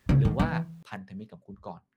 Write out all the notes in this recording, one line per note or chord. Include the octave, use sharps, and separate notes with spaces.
C#3
D#3
E3